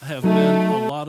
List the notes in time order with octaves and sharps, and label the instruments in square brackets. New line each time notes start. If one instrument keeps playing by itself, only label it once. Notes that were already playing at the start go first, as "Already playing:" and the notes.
[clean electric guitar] F#3 D#4 [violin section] A3